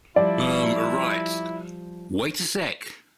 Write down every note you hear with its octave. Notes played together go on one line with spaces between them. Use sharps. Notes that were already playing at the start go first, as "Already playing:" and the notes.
F3 G3 E4 D5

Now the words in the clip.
Um, right. Wait a sec.